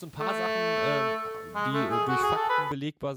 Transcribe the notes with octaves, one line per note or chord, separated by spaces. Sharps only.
A3
G#3
A3
G#4
F#4
G#4
A4
B4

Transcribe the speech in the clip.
so ein paar Sachen, ähm, die äh, durch Fakten belegbar